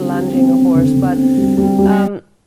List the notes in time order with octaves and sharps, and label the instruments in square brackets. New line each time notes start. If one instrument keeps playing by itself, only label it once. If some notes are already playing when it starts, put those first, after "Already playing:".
Already playing: [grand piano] D3 G3 C4 G4
G4
C4
C4
D3
D3
C4
G3
G3
G3